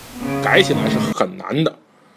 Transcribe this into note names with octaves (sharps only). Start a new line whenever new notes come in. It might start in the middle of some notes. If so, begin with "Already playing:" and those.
C#3 B3
A2 D#3 G#3 B3 E4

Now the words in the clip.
改起来是很难的。